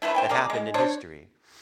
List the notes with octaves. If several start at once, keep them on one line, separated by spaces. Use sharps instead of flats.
A3 E4 B4 C5
C5 G5 G#5
A#3 G#4 A#4 D5
G#3
D4 C5 C#5